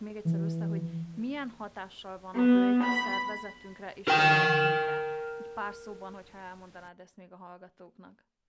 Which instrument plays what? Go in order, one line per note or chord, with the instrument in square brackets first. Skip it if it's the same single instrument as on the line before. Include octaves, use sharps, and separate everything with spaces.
[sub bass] E3
[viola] B3
B5
[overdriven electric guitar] A#4 G5